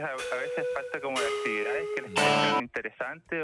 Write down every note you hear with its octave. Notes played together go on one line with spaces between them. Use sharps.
B4
G#4
D3 G#3 E4 A5